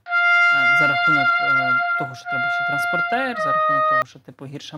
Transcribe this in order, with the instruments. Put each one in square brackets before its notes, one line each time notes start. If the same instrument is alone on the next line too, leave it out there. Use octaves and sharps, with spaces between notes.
[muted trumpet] F5
F5
D#5